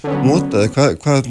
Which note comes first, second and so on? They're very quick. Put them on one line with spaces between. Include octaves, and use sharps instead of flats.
D3 C#4 B3 F#3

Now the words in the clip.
notað, hvað hva,